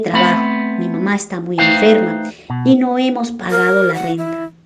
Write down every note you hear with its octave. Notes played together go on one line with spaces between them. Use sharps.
A3 B3 C4 B5
A3 D#4 B4 C5 F5 G5
B2
A#4
F#5
E4